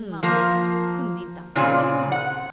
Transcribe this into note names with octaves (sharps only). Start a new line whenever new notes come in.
F3 A#3
A#2 C#3 C4 F4 D5 G#5
F#5